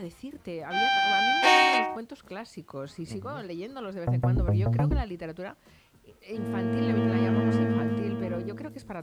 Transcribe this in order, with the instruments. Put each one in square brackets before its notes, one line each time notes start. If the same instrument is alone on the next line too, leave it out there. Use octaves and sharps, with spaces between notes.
[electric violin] G5
[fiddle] D#4 F#4
[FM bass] B2
B2
A#1
G#2
A#2
D3
B1
[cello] A2 A#3